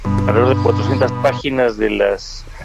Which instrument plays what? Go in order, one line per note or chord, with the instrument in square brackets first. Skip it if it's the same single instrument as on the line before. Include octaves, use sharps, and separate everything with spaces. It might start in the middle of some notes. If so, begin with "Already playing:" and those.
[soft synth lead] G2 [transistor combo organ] B2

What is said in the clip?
alrededor de 400 páginas de las